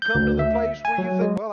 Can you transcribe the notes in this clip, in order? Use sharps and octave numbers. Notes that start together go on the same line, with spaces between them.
G6
D2
E5
G#5
F#3
G#3